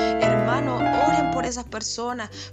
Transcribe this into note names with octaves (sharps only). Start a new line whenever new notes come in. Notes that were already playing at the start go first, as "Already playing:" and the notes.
Already playing: A3 E4 F5
B2 E5
E4
D4 F5
G#5
F5
G#5
E3 F5